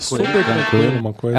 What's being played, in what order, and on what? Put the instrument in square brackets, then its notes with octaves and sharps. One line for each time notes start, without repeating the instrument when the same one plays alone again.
[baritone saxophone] G3 [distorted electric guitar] A#3
[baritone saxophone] A3
G3
A3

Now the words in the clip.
Super tranquilo, uma coisa.